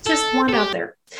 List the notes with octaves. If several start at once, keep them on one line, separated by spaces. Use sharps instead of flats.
A4
A4
G4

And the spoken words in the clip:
just one other.